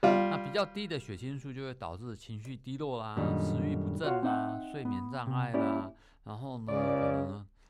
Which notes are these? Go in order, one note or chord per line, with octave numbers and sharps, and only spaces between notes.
G3 F4
F#2 A#2 D3 D#3 G3 D#4
F4 F#4 C#5 D5 F5 F#5
C4 D#4 E5 F#5
B3
C3
A#3 C#4 E4 G4 C#5 D5
C#2 C#3 D5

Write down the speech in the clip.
那比较低的血清素就会导致情绪低落啦、食欲不振啦、睡眠障碍啦，然后呢，可能